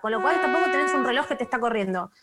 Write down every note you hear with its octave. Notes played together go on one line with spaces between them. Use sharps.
F#4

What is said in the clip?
con lo cual tampoco tenés un reloj que te está corriendo.